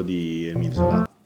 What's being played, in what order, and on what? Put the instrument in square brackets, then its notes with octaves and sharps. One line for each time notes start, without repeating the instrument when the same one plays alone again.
[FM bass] B2
[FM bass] F2 [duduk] F3
[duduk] A3